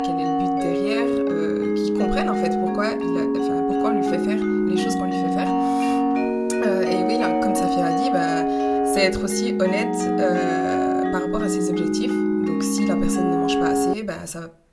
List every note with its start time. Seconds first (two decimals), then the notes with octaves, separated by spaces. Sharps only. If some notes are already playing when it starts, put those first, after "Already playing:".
Already playing: C#4 A#4 F#5
0.22 C#4 A#4 F#5
0.57 C#4 G#4 C#5
0.93 C#4 G#4 C#5
1.27 G#3 D#4 G#4
1.62 G#3 D#4 G#4
1.97 G#3 F#4 A#4 F#5
2.32 G#3 F#4 A#4 F#5
2.67 A#3 C#4 G#4
3.01 A#3 C#4 G#4
3.36 C#4 G#4 F#5
3.71 C#4 G#4 F#5
4.06 G#3 D#4 F#4
4.41 G#3 D#4 F#4
4.76 F#3 C#4 A#4 F#5
5.11 F#3 C#4 A#4 F#5
5.46 A#3 C#4 A#4 F#5
5.80 A#3 C#4 A#4 F#5
6.15 A#3 F#4 A#4 D#5
6.50 A#3 F#4 A#4 D#5
6.85 A#3 D#4 A#4 C#5 F#5
7.20 A#3 D#4 A#4 C#5 F#5
7.55 C#4 A#4 F#5
7.90 C#4 A#4 F#5
8.25 C#4 G#4 D#5 F#5
8.60 C#4 G#4 D#5 F#5
8.95 G#3 F#4 A#4
9.30 G#3 F#4 A#4
9.65 F#3 A#3 D#4 G#4 F#5
10.00 F#3 A#3 D#4 G#4 F#5
10.35 C#4 F#4 D#5 F#5
10.69 C#4 F#4 D#5 F#5
11.04 F#3 D#4 G#4
11.40 F#3 D#4 G#4
11.73 G#3 D#4 F#4
12.09 G#3 D#4 F#4
12.44 G#3 C#4 A#4
12.78 G#3 C#4 A#4
13.13 C#4 G#4 F#5
13.49 C#4 G#4 F#5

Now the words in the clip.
quel est le but derrière, qu'ils comprennent en fait pourquoi, il enfin, pourquoi on lui fait faire les choses qu'on lui fait faire. Euh, et oui, là, comme Safia a dit, ben, c'est être aussi honnête euh, par rapport à ses objectifs. Donc si la personne ne mange pas assez, ben, ça va